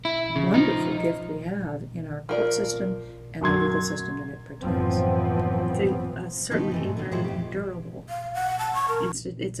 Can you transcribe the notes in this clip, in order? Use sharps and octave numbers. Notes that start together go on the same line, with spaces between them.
E4
C#3
F3 D#4
F3 A#4 D5
F#2 F#3 C6 G#6
F#1 A2 E3 F3 B3 C4
D#3 F3 B3 D#4 G4 B4
C3 E3 A3
G#2
A2 D3 B3 D#4
A2 E3 F3 G#3 A3 C5
F2 G4
F5
F#5
A5
C#6
A#4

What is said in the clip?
wonderful gift we have in our court system and the legal system that it protects. It's a, uh, certainly a very durable it's